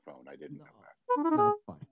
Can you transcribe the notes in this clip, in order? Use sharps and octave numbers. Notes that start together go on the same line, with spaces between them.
B4
D4
E4
D#4
G#4